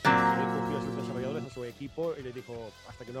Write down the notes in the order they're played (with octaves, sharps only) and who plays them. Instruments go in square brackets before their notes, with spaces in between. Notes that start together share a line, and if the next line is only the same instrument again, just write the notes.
[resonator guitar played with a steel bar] A#2 F#3 A#3 C4